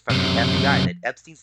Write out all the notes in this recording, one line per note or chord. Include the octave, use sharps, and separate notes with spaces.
F#2 C3